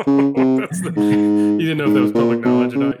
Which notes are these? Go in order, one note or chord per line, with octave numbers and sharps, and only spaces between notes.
C#3
C3
G#2
G#2
A#2
B2
C#3